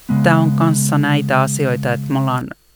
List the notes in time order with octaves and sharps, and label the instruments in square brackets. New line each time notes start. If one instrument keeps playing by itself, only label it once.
[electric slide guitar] C#3 G#3 B3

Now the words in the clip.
tämä on kanssa näitä asioita, että me ollaan